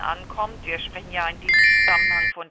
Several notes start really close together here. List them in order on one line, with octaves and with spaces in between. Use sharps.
C7 A6 A#6 D7